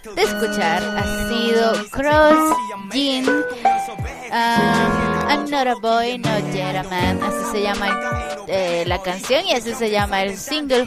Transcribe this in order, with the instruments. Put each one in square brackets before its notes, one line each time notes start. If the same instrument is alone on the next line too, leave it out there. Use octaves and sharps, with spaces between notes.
[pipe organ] G#3 D#5 F#6
[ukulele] D#4
B5
B4
G5
[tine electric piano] E2 [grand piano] G#3 [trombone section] A#3 B3 F4 [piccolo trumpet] C#5
[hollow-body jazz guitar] D3 F#3
[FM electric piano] F#2 [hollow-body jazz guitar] A#3 C#4
[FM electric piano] D5
D5 F#5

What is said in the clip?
de escuchar ha sido Cross Jean. um, I'm not a boy, not yet a man. Así se llama eh, la canción y así se llama el single.